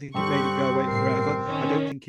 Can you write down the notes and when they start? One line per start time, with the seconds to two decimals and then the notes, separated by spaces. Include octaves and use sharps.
0.15 G2 D3 G3 C4 G4 C#6 F#6
0.87 A1 C3 A#4 C7
1.46 D#3 C#4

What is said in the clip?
think it made it go away forever. I don't think